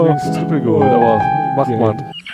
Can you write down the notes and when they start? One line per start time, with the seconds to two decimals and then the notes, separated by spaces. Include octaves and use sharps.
0.08 F#5
0.22 C#3 E3 G#3
0.81 G5
1.01 G#5
1.20 G5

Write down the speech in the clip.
übrigens Triple geholt, Oh, aber macht Geld. man.